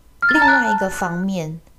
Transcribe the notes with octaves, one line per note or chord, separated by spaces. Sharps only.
F6
A6
A#5
A5
F#6